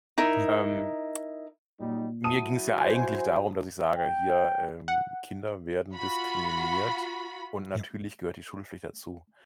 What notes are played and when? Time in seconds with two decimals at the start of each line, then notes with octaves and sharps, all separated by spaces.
0.18 D#4 E4 A#4
1.80 A#2 F#3 G3 D#4
2.24 F#3 E4 F#4 A5 D#6 D#7
2.81 C5 G#5
3.96 G5
4.88 F#5
5.94 F4 F#4 B5